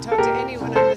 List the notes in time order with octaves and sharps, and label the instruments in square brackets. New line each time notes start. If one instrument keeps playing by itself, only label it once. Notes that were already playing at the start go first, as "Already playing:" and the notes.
Already playing: [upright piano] C2
A4
A#2 G4 A#4
C2
A4 C5